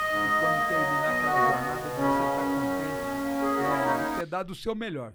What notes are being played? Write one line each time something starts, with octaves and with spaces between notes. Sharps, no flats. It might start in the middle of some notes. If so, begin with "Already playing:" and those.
Already playing: D#5
G#2
A#3
F#3
B2 D#5
F#4
B2
A#3
B3
B2
C#3 C#4
F#2
F#2
B2
A#3
G#4
A#3 F#4
E4
A#3 D#4